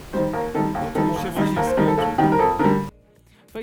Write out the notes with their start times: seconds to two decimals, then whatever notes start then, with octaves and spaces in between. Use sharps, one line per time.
0.13 D#3 G3 C5
0.33 D#2 A#4
0.54 D#3 A4
0.59 G3
0.75 D#2 G4
0.95 D#3 G3 A4
1.16 D#2
1.36 D#3 G3
1.56 D#2 A#4
1.67 C5
1.77 D#3 G3 A#4
1.88 A4
1.98 D#2 A4
2.18 D#3 G4
2.23 G3
2.32 A#4
2.39 F2 A4
2.59 D3 A#4
2.64 G3